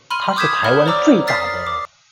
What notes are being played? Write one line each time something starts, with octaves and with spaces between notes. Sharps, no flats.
B5 C6 F6 D#7 F#7
D6 D#6 G6 G#6 B6 E7
A#4 C#5 F#5 B5 F6 F#6
C5 D5 A#5 D6 E6
D#6 F6 A6 B6 C7
D6